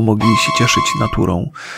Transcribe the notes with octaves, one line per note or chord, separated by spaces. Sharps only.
E5 C6 C#6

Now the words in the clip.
mogli się cieszyć naturą.